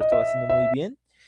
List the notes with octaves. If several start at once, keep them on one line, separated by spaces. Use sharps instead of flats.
D#5
E5
E5